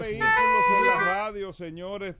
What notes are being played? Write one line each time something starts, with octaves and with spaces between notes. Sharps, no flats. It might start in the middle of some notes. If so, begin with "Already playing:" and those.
A4
B4
B4
F#4
G4